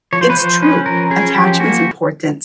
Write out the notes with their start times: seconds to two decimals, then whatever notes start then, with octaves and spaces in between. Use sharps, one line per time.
0.13 F3 C#5
0.21 C5
0.30 B4
0.37 F3 C5
0.62 C#4 B4
0.86 F3 A#4
1.10 C#4 G#4
1.36 F3 G4
1.60 A#3 F#4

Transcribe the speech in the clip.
it's true. Attachment's important.